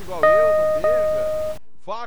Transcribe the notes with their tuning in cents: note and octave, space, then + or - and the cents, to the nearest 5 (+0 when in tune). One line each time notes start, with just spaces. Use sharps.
D#5 -5
D#5 -5